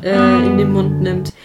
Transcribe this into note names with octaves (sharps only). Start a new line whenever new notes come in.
F#2 B3
F#2
D3
D3
G1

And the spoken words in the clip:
äh, in den Mund nimmt.